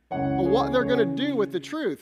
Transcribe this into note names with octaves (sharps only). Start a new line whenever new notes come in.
C#2 C#3 E3 C#5 F#5
G#4 C#5
C#3 E3 G#4 C#5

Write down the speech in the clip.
and what they're going to do with the truth.